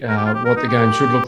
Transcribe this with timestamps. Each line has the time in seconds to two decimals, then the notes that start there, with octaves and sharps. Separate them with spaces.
0.09 A#4
0.17 G4
0.26 F4
0.34 G4
0.45 A#4
0.57 D#4
0.68 G4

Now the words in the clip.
uh, what the game should look